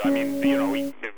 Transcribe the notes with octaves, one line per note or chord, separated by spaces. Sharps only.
C#4
C#4